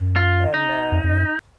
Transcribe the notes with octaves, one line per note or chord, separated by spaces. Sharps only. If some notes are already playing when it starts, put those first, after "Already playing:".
Already playing: F#2
F4
D#4
F2
F2
F#2